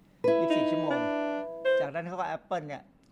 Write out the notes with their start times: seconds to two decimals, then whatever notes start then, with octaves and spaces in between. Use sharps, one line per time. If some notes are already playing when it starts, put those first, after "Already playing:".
0.24 E4 B4
0.50 D#4
0.91 D4
1.65 C5